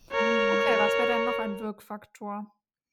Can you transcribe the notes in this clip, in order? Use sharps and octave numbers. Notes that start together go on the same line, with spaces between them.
A#4 C#5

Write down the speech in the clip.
Mhm. Okay, was wäre denn noch ein Wirkfaktor?